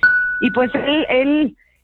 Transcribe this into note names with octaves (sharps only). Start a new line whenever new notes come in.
F#6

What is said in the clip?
Y pues él, él